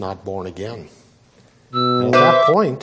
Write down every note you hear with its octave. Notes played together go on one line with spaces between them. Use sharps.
B2 E6
B4 C5 E5 D6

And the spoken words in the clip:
not born again. And at that point,